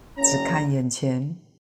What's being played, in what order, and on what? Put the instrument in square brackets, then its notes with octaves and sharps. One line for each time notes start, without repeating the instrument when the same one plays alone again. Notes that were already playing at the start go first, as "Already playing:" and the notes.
[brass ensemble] F#1 A#5 [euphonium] C#4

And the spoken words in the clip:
只看眼前，